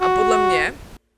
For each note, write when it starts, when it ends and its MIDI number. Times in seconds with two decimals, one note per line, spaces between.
0.01 0.66 66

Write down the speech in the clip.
A podle mě